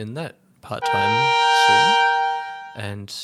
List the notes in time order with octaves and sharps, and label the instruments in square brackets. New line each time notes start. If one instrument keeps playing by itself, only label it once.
[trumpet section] A#4 G5